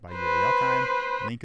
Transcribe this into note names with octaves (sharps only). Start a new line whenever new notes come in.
B4 C5